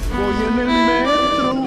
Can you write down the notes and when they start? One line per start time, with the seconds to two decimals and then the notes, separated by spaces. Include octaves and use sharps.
0.10 B3
0.67 E4
1.06 D5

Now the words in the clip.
Voy en el metro.